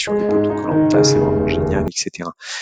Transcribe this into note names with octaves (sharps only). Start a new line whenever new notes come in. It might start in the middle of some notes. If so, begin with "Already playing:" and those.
G#3
G#2
D#4
D#3
C#3
F1
F1
D#2